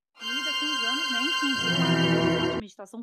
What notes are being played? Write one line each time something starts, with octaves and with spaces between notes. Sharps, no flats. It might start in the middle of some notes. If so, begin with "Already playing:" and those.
C6 F6 G6
F2 B2 E3